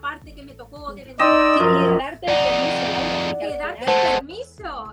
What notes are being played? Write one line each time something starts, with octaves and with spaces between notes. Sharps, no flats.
D#4 D5 D#5 G5 C6 E6
F#2 F3
F2 D#4 D5 F#5
G#3 A3 C5 F#5 A5